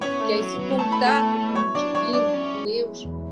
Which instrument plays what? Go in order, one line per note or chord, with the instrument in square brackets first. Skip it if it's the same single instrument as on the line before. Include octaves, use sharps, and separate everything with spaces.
[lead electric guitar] B3 [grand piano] C#5 C#6
[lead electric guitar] A3
F#3
F#3
G3
[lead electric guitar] A3 [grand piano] A5
[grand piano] B5
A4 A5
C#5 C#6
[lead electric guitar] D4 [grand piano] D5 D6
[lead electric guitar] D4 [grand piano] C#5 C#6
[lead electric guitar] D4 [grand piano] D5 D6
[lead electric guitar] C#4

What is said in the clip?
que é esse contato com o divino, com Deus,